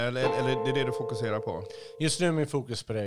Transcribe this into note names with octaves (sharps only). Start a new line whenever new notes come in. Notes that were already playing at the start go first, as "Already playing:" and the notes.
A4 A#4 C5 F5 G5 A5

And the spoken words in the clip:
Eller, eller, det är det du fokuserar på? Just nu är min fokus på det.